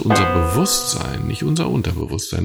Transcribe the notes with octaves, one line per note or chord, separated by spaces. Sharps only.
B3 C5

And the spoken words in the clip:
unser Bewusstsein, nicht unser Unterbewusstsein,